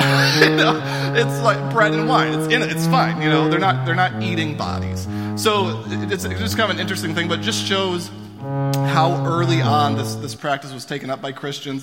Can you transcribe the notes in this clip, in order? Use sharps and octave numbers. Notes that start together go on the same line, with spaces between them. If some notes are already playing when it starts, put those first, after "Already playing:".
Already playing: C#3
D#3
C#3
D#3
E3
D#3
C3
A2
F#2
G#2
A2
G#2
F#2
G#2
C#3
C3
A2